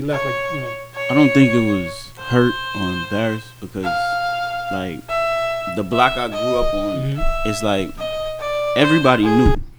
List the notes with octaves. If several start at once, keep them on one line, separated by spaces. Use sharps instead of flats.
C#5
C#5
C5
F5
E5
E5
D#5
E5
D#5
D5
C5
G#4